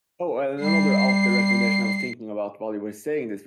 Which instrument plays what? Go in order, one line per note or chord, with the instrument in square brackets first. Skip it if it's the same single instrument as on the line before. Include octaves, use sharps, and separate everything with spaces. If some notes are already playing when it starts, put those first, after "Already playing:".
[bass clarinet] G3 [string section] C7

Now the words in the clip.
Oh and another out there recommendation i was thinking about while you were saying this